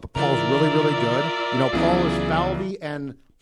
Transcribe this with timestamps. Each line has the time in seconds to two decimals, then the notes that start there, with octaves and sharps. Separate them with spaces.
0.16 C#3 E3 F4 A#4 D5 E5
1.73 C#2 C#3 E3 F#3 B3 G#4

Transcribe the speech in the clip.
But Paul's really, really good. You know, Paul is Falvey and